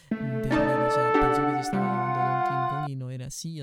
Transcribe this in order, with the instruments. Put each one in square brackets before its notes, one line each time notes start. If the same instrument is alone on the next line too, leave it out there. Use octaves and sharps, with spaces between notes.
[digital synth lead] A3
[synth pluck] C#4 D#4 A5 [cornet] A4 [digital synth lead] D5
[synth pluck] D4 G4 [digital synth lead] F#5
[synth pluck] G3 [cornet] F4